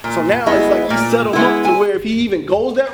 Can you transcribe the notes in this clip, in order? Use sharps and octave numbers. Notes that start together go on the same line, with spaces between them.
A#2
G#3 B3 E4
A#2
G#3 B3 E4
G#5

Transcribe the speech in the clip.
So now it's like he set him up to where if he even goes that